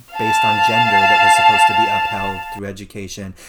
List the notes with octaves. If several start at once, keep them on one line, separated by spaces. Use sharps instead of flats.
F5 A5